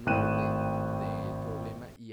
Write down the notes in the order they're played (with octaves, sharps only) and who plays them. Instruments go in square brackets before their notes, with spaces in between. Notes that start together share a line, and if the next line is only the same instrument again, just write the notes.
[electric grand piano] G#1 A2 G5 F#6 D#7 E7